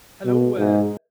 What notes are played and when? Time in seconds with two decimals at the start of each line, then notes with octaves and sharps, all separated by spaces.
0.25 B2
0.58 G#2